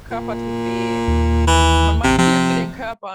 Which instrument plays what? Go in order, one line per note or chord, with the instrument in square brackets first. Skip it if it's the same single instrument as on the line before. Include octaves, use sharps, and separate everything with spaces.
[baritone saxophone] A#2
[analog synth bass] D#2
[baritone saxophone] E3
[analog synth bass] A1 [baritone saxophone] C3
[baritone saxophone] C3 [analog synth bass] F3